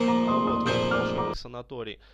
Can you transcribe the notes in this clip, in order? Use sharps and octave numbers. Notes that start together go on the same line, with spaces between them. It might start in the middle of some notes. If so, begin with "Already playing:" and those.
Already playing: A#2 F3 A#3
A#5 D6
C6 D#6
C6 D#6
A#2 F3 A#3 D#6 G6
D6 F6
A#5 D6